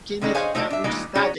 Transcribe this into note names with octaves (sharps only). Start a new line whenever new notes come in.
D3 D#3 C#4 D#4
G#4 C5 C#5 D#5 F5 G#5
E3 F#3 G3 A3 D#4
D4 E5
E3 G3 G#3 A#3 D#4 F4
C#4 D#4 F#4 G#4 C#5 D5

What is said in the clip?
que é inevitável o Estado